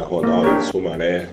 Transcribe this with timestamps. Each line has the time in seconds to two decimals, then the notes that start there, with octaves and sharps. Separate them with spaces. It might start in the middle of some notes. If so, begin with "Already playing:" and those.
0.23 A#3
0.43 D4 G4 A#4 C#5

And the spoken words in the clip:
Ronaldo de Sumaré.